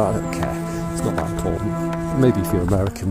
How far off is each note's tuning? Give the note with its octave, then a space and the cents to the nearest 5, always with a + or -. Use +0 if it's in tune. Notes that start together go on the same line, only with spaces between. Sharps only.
E3 +25
E3 +20